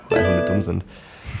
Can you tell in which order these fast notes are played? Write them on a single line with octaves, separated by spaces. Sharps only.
A4 E4 B3 D5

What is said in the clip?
weil Hunde dumm sind.